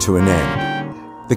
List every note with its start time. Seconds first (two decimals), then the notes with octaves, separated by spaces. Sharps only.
0.19 D3 G3 A#3 C#4
0.57 G5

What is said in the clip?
to an end. The